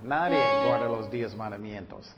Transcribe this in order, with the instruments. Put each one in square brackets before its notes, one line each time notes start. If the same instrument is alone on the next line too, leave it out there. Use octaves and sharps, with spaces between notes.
[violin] C#4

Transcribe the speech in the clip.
Nadie guarda los diez mandamientos.